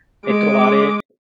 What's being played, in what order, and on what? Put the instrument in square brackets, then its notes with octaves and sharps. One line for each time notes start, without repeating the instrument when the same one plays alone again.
[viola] G#3 D6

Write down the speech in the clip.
è trovare